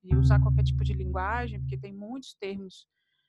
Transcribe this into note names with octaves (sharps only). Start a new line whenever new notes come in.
D2 C3